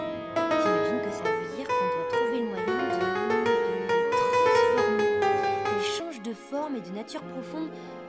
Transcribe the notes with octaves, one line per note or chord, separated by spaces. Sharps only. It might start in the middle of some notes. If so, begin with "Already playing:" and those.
Already playing: D#4 E4
E4
D#4
G#4
A4
B4
A#4
A4
F#4
F4
F4
F#4
G#4
A4
A#4
A#4
B4
B4
A4
A#4
G#4
G#4
G4
G4
G#4